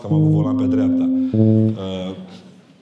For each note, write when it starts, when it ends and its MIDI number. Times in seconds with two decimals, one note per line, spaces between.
0.11 0.43 51
0.45 1.27 60
1.33 1.69 45